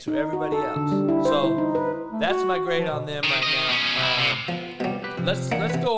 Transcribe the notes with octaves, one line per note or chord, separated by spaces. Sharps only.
D#4
F#4
A4
D3
G3
E4
C5
E4
D#4
B4
A3
F#4
F#4
F#4
F3
B2
D#3
D#3 D#5
B2 C#4
C2 E4
C3
F3 B3 F4
C2 B2 F#3 G3
G4 B4
C3 F3
E3 A#3 D4 D#4 F#5
C3 B4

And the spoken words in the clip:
to everybody else. So that's my grade on them right now. Um, Let's let's go